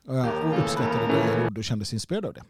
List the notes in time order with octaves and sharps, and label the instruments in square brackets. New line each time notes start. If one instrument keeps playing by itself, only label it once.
[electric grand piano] D#2 [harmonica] G4 A#4
[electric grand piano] C#3 E3 A3 C#4 [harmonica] F4 A4
[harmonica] B4
[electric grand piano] D#2 [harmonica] A#4
[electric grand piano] C#3 E3 A3 C#4